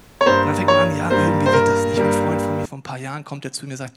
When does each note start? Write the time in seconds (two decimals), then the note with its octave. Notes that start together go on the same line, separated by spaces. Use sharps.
0.21 C#5
0.25 G2 G3 A#3 C5
0.68 C#5
1.10 G2 G3 A#3 C5
1.46 C5
1.53 A#4
1.96 G2 G3 A#3